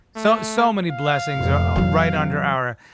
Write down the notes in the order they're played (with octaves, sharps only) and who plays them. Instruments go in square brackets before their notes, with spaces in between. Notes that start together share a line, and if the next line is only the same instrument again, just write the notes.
[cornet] A3
F5
[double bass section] F1 F2 A#2
[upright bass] E3 F#3
[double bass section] C3